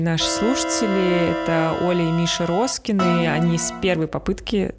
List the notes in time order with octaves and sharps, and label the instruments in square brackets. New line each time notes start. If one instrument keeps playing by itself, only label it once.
[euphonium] E4 [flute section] C5 D5 [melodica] E5 F5 B5
[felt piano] F3 [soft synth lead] A#3 [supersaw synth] E5 F#5 B5 [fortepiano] E6